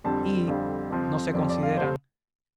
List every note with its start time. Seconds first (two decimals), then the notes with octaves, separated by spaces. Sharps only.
0.04 F2 D3 G3 C4 A5
0.48 F2 D3 G3 C4 F5
0.91 F2 F3 C4
1.34 F2 F3 C4 D5
1.49 D5
1.63 F5
1.77 C3 A3 C4 C5